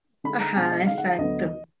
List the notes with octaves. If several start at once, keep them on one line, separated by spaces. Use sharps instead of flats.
D3 G#3 D#4 B5
A#5
B2 G#3 D4 G#5
D#5
D3 G#3 D#4 F5
F#5
F5
D2 D3 F#3 B3 D#5